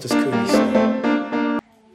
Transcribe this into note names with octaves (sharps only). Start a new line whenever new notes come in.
A#3 D4
G3 A#3
D4
A3 C4
A3 C4
A#3 D4
A#3 D4